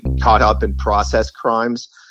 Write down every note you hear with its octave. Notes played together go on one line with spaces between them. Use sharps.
C2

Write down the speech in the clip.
caught up in process crimes.